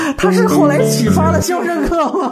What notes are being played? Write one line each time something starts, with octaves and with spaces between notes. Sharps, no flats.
F#3
D3
A3
F#2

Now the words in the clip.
他是后来启发了《肖申克》吗？